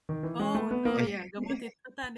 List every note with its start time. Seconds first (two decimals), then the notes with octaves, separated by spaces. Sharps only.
0.09 D#3
0.23 E3
0.40 G#3
0.55 A3
0.71 B3
0.85 A#3